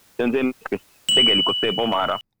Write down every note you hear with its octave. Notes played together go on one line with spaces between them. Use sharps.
F#7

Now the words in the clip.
see on see mees, kes tegelikult teeb oma ära.